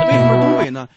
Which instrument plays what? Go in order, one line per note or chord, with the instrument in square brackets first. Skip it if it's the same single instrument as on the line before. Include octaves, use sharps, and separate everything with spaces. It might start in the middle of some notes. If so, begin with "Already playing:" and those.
Already playing: [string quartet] E4
[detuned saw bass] B2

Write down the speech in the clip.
为什么是东北呢？